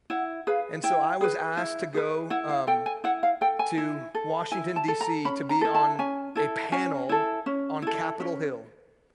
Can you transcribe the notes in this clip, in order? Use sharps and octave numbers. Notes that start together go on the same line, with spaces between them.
E4 F#5
G#4 B4 F5
E4 G5
G#4 B4
E4
G#4 B4
E4 F#5
F5
A4 G5
G#5
E4 F#5
F5
A4 G5
G#5
E4
A4
E4 G#5
A5
A4
A#5
C#4 B5
A#5
E4 A4
A5
C#4 G#5
E4 A4
C#4 G#5
E4 A4
C#4
E4 A4
C#4